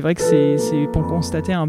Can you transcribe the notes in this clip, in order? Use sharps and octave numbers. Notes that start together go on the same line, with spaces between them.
F3 A4 B4
A#3
F2